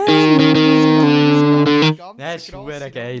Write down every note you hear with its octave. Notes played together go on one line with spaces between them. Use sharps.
D#3
D#3
D#3
D3
D3
D#3